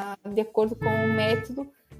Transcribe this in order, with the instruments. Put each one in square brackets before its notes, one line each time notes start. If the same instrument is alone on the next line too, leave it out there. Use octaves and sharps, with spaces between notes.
[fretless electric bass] G#2 C3 D#3 [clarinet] A4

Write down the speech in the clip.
de acordo com o método